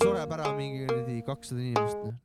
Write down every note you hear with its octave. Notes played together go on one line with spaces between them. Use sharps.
A#3
G#3
A#3
G#3